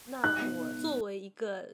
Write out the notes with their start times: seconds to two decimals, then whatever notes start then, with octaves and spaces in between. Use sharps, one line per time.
0.24 D#4 F#6
0.42 B3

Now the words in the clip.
那我作为一个。